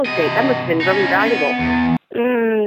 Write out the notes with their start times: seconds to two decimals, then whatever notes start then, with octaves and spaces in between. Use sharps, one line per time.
0.05 C3 D#5
0.81 C#4 D#4
1.20 B3
1.59 E2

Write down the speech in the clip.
estate, that must have been really valuable. Mm,